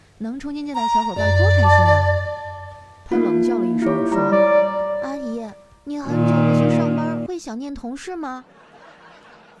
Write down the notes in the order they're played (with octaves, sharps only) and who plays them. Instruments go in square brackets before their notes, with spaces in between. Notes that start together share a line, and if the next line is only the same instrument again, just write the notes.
[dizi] A#5
[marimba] F#2 [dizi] D5
[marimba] A5 D6
[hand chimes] A#3 D#4 F4
[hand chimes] E4 C#5 [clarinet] G4
[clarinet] G3 [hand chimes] A#5
[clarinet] D5
[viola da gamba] A#2 D#3